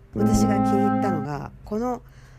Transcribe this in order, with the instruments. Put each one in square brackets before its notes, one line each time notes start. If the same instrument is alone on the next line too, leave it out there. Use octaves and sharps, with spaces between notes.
[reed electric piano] A2 G#3 [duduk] C4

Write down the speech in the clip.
私が気に入ったのがこの